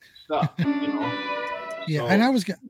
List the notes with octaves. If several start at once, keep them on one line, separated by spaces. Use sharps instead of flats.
C#4 D4
B4 D5
E5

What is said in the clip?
stuff, you know? Yeah, So- and I was,